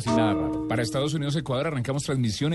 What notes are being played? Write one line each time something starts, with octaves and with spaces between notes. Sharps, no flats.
A#2 D#4 G4 E5 A#5